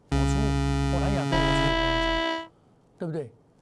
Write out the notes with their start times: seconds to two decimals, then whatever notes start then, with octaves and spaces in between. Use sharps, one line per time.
0.12 C2 C#3
1.32 E1 E4